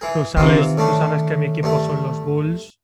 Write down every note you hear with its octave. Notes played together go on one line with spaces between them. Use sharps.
E3 G#4
C3 D#3 E3 F4
C#3 A3 D4
G2 A3